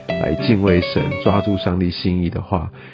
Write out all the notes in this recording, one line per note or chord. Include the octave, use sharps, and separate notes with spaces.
F2 E5
C#3 G3 D4
F2 D5
C#5
C#3 G3 D4 A#4
C#5
F2 E5